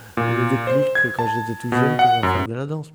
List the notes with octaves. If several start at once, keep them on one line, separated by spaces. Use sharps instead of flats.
A#2
C5
G#6
A5
B2
F#5
F#2